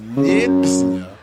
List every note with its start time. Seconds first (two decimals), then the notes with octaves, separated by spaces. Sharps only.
0.17 C#3
0.28 F#2
0.40 F#2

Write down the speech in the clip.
Niye etmişsin ya?